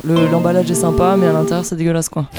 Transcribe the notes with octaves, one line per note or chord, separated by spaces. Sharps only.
C3 A#3 D#4 C5
A3 G4